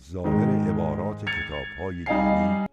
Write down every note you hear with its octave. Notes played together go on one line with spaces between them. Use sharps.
G#2 D#3 G#3
G#6 A6 C#7 F7
G3 D#4 D#5 F5 G#5 C7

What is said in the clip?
ظاهر عبارات کتاب های دینی